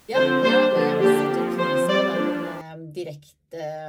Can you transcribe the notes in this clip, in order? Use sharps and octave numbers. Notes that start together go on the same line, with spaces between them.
D3 F3 C4 C5
G3 A#3 D4 C5
D3 F3 D4 G4
D3 A#3 D4 G4
F3 C4
F3 C4 C5
G3 C4 D5
F3 A#3 D4 C5